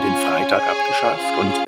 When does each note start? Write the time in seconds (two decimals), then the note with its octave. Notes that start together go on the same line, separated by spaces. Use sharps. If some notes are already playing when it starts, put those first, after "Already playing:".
Already playing: C#4 F4 C#5 G#5
0.53 G#4 C#5 G#5
1.17 C#4 F4 G#4 F5